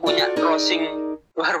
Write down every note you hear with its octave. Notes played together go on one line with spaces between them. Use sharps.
F4 F#4 A4 D5
D#4 G#4 A#4 D5